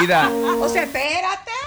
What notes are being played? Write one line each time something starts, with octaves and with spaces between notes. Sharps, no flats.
A#3 C#4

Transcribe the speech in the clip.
Mira. O sea, espérate.